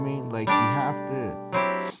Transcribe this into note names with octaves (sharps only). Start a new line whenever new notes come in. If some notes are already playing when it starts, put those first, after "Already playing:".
Already playing: B2 A3
G3 D4 G4 D5
F#3 C4 E4 G4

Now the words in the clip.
mean? Like, you have to,